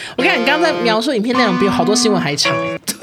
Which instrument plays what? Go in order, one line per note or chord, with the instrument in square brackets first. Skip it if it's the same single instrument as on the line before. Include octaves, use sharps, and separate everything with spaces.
[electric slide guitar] F4 C5
[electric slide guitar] B3 [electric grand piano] C6 D6
[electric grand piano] E3 C#5 D7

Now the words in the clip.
我跟你讲，你刚刚在描述影片内容比好多新闻还长哎、